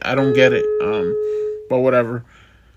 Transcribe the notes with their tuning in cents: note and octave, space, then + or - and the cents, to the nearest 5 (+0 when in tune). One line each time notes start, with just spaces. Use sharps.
G#4 +35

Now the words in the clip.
I don't get it. Um but whatever.